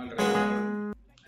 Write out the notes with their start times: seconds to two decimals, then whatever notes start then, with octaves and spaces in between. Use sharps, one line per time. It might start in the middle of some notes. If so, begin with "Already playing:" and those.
0.19 C#3 F#3 G#3 B3 F#4 G#4
0.35 G#3 G#4